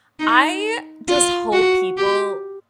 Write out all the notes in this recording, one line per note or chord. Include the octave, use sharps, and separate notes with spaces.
D#4
F4
F#4
G4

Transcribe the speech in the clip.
I just hope people